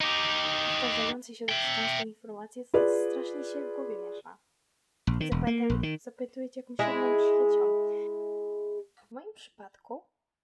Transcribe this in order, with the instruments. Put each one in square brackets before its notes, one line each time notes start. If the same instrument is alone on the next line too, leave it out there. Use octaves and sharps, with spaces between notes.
[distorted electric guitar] D#4 G4
E5 G5
[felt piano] F4 G#4 B4 D5
[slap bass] A#1
D#3
E1
A#3
A#1
D#3
[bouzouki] G#3 E4 G#4